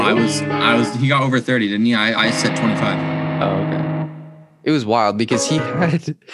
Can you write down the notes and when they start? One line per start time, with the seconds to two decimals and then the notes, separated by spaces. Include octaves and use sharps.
0.16 G#2 D3 G#3 D4 A6
0.50 A2 D3 G#3 G#4
2.24 D#3 E3 C4 D#4
5.30 C#4 G#4 A4 B4 C#5
5.45 B3 D#4 A#4
5.58 B2
5.73 C#2 A2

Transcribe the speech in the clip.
I was. I was. He got over thirty, didn't he? I, I said twenty five. Oh, okay. It was wild because he had